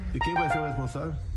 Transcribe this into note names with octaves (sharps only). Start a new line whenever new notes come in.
A#5
G5
F5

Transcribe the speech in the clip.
E quem vai ser o responsável?